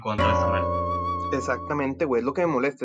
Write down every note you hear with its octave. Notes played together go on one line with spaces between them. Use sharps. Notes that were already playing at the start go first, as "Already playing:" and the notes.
F2 C#4 D4 A#4 B5 C#6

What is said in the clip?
contra está mal. Exactamente, güey, es lo que me molesta.